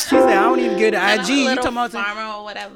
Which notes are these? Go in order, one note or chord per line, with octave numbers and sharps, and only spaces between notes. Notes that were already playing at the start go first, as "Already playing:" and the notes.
E4 F4 G4 C5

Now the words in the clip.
she said, I don't even get the IG. a You talking about farmer or whatever.